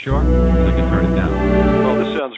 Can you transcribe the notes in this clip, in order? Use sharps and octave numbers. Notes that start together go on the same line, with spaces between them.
B1 F2 E3
A3 D4 G4